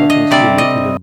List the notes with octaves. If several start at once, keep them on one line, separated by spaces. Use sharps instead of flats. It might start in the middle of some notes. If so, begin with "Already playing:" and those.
Already playing: D3 A3 D4 F5
D#5
C3 G3 C4 D5
D#5